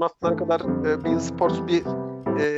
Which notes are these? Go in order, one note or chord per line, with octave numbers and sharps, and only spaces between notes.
G2 E3 A3
F2 D3 G3 C4
F2 C3 E3 B3 E4
F2 E3 G3 B3
C3 G3 B3
A2 G3 C4 E4